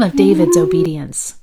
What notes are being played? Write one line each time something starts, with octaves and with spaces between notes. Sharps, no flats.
C#4
D#4
F4
F#4